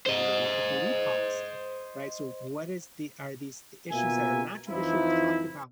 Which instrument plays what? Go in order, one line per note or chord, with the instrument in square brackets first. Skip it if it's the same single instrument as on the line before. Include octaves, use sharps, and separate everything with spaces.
[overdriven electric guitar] C5 D#5
[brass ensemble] B2 A#3 B3 F4 E5 G#5
F2 E3 F3 D#4 E4